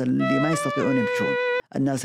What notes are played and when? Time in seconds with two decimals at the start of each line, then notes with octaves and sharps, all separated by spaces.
0.21 E5
0.53 D5
0.84 B4